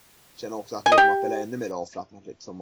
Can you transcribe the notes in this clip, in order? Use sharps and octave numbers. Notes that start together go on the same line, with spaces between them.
G#5
D#5
G4